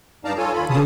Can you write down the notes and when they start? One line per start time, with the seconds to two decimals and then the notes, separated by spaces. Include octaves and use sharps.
0.25 G2 D#4 D5 F5 A5 A#5
0.37 F4 A4 C#5 G#5
0.54 D#2 F4 B5
0.70 B2 G#4 A5 D#6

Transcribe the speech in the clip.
Yo